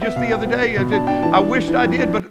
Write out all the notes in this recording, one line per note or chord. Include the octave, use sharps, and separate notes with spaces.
B3 E5
B2 F5
B3 G5
B3
B3
B2
D4 A5
D4 G5
E3 A5
D4
E3
E3
F2
D4